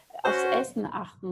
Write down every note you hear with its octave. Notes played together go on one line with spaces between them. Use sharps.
C#4 F#4 C5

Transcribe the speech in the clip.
Aufs Essen achten.